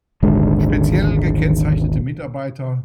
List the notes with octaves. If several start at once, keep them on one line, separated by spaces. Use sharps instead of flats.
D#1 G#1 D3 G#3